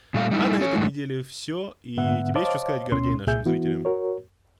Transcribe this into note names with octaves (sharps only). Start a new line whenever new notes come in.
A#2 G3 A3 F5
G3 D#4 E4
C#4 A4 C#5
F#2 A2 G#3
G#2 D3 B3 E5 F#5
C5 C#5 D#5 F5 A5 D6
D2 B2 C#4 C6
C2 A#2 G#4 E5 G#5 G6
E3 B3 E4 F#4
F#4 A#4 C#5